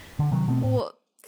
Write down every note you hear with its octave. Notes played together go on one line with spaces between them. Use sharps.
D3
C3 D#3 F#3
B2 A3 B3 C4
A2